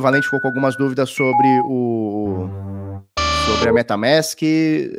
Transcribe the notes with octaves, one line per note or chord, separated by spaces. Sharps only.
F#6
C#7
G#5
G2
D#2 C#4 D5
E2 A4 A#4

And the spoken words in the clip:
Valente ficou com algumas dúvidas sobre o sobre a MetaMask.